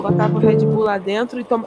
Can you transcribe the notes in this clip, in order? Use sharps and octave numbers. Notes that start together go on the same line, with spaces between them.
D3 F3
D#3
A3
D3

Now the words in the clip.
botava o Red Bull lá dentro e, tom...